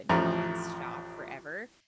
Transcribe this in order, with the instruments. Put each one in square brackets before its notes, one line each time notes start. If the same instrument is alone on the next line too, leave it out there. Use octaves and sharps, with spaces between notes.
[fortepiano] A1 F2 F3 A3 A#5